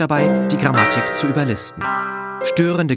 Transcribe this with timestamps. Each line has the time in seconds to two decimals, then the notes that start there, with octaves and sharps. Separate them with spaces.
0.16 C2 C5
0.74 B1 D#3 G4 E6 A#6
1.81 C3 G3
2.41 C5